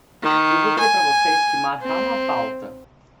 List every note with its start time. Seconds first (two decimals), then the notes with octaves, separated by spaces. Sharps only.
0.23 D#3
0.79 G#5
1.82 C4